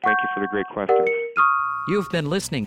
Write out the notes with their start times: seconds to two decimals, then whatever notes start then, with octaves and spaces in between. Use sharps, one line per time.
0.04 F#5 C#6 G6
0.89 G4 A#4 D5 F#5
1.03 A#4 C#7
1.36 C#6 D#6 F6 D#7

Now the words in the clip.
Thank you for the great questions. You've been listening